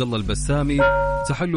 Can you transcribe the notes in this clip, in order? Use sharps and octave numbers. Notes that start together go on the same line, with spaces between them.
G1
C#5 A#5 F6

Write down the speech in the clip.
الله البسامي تحل